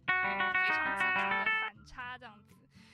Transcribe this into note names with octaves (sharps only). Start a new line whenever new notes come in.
F#4
G3
F#4
F#4
D#4
G3
F#4
G3
A4
A4